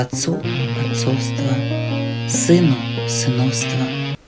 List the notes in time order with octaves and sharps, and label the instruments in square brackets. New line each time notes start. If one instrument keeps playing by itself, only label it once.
[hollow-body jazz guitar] C3
C#3
D#3
[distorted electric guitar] A#2 [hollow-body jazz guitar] F3
[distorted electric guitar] C3
[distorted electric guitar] A#2 [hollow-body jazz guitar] A#3
[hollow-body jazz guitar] A#3
C4
A#3
C4
C#4
D#4
C#4
[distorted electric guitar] A#2 [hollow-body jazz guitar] C4
[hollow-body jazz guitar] A#3
[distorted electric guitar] C3
C3
C#3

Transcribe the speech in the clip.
Отцу– отцовство, Сыну– сыновство,